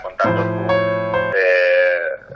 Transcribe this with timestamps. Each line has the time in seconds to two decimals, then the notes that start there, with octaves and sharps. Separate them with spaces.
0.24 A2 F3 C5
0.69 C#5
1.14 C5